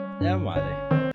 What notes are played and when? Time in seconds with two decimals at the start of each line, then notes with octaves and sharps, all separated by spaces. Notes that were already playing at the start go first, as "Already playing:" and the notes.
Already playing: G3 C#4
0.21 G2
0.55 G1 C#4
0.91 D#3 C4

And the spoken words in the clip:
يا ما عليه